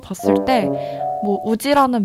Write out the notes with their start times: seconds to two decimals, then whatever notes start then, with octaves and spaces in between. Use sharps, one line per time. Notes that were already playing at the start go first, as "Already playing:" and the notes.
0.19 F5
0.25 G2 D5 E5
0.50 D5 E5
0.62 C#3
0.74 D#5 F5
0.99 E5 F#5